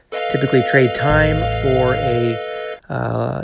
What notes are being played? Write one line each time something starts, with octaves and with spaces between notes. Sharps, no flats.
A4 B4 D#5 F5
A1 E2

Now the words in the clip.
typically trade time for a uh,